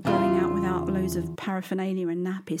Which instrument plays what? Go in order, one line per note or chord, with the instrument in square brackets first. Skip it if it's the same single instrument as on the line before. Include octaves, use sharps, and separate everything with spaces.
[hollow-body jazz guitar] E2 C#3 E4 F4